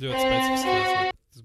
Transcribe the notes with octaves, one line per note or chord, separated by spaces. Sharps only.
C4
F#4